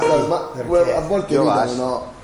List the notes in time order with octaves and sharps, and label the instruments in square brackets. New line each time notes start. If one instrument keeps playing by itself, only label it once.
[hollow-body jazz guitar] A#4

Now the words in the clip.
statua- ma a volte ridono, no?